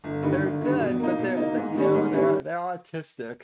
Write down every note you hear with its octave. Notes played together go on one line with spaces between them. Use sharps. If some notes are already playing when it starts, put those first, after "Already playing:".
G1
G2 D#3
G1
G2 D#3
B2
A#3 D#4
B2
A#3 D#4
G#2
D#3 G3 C#4
G#2
D#3 G3 C#4